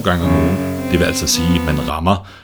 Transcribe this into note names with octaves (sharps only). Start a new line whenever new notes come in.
F#2 C#3
C4
F3 B3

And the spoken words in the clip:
gange om ugen, det vil altså sige, at man rammer